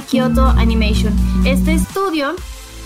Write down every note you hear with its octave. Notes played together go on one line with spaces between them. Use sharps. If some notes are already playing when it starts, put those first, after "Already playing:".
D#3 A#3
B1
A#2 F#3
B1
A#2 F#3
A#1
A#2 F#3
A#1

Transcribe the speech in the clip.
Kyoto Animation. Este estudio